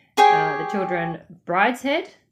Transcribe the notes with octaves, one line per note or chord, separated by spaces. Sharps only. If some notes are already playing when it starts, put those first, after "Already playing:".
G4 G#4 C#5 G5